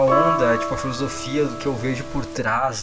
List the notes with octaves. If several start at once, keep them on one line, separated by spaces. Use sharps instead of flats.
E4 D5 C#6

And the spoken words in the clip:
onda, tipo, a filosofia do que eu vejo por trás